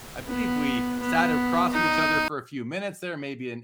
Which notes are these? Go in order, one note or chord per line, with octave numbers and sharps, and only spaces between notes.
B3
B3
D#4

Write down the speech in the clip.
I believe we sat across from each other for a few minutes there, maybe in,